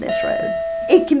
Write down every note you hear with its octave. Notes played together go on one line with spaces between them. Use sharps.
E5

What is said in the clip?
this road. It can